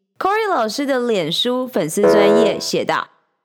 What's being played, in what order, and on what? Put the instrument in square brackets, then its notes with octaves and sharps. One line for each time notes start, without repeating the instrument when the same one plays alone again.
[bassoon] E2